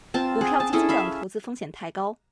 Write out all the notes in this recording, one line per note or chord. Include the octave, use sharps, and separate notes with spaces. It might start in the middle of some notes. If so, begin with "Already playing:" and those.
C4 F4 A5
G#4 F#5
A5
C#4 E4 G#4 A4
E5 F5 B5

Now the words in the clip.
股票、基金等投资风险太高，